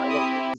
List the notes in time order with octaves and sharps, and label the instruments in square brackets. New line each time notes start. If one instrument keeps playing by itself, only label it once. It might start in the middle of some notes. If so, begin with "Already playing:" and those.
Already playing: [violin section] C4 E4 G4
D#6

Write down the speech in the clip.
einfach ein bisschen